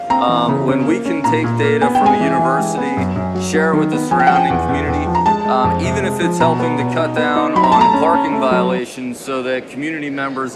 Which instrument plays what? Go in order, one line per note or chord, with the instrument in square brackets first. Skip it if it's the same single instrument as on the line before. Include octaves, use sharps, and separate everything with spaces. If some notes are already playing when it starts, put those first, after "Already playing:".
Already playing: [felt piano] F5
[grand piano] C4 [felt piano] A#5
[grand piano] E3
C#3
C#4
A#3
C#4
[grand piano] A#2 [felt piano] A#5
[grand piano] A#2
A#3
[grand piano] B3 [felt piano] G#5
[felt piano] G5
[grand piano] G#3 [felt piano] G#5
[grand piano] E3
E3
G#3
B3
F#2
F#2
F#3
F#3
D#3
B3
[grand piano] F3 [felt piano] G#5
[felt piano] G5
[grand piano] F3 [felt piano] F#5
[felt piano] G5
[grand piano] E2
E2
E2
F3
[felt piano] A#5
[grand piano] G#3 [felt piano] A5
[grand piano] G#3
F2
C3
G#3
F3
[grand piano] B2 [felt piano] A#5
[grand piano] B3
B2
D#4
B3
D#4
[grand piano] F#3 [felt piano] B5
[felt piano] A#5
[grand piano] A3 [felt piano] A5
[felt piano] A#5
[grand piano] C#4
C#4
A3
F#3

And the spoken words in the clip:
um, when we can take data from a university, share it with the surrounding community, um, even if it's helping to cut down on parking violations so that community members